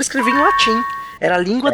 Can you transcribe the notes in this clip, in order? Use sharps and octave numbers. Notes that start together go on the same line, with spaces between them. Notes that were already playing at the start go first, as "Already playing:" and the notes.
B5 C#6 G6 A6 A#6